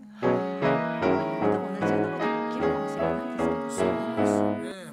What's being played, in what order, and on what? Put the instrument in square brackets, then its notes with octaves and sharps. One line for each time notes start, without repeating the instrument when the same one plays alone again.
[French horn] B2 [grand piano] F#3 C#4 G#4
[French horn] C#3 [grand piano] E3 A#3 E4 B4 D#5
[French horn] F#2 [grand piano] D#3 G#3 C#4 E4 A#4
[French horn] G#2 [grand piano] F#3 C#4 G#4
[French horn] G#2 [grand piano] E3 G#3 C#4 F#4 B4
[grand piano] A#3 D#4 G#4 D#5
[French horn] E2 [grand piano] D#3 G#3 C#4 G#4
[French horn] E2 [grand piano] B3 E4 G#4 C#5 E5
[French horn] E2 [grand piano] A#3 C#4 G#4
[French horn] F#2 [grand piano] B2 A#3 E4 G#4
[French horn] G#2 [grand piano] G#3 B3 E4